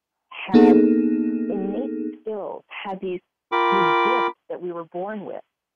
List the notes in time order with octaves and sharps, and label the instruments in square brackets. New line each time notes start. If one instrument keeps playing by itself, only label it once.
[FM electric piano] A#3 B3 D#4 G#4 A4
[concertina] F4 A#4 G5 B5 D6